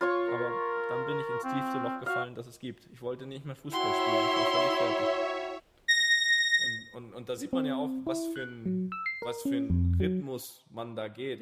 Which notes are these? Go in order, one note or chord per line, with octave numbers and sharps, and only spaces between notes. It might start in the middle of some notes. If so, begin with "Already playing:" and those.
F4 C#5 C#6
A#4
C4
F#4 F5
E4 F#4 C#5 E5 F#5 G5 C6
A#6
C4
E4
F#6
F#3
E6
C7
A#4
C#4
F2
F#3